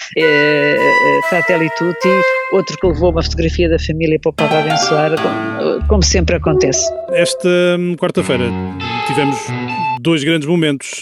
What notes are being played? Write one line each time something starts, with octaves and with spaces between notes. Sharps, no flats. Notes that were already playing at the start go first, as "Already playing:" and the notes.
B4
B5
E5
A#4
C5
D1
A3
G5
F5
G4
A2
D2
D#2
F#4
E5
C5
F#2
G#4 A4
B2
A5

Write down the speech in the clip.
eh, Fratelli Tutti, outro que levou uma fotografia da família para o Papa abençoar, como, como sempre acontece. Esta hum, quarta-feira tivemos dois grandes momentos.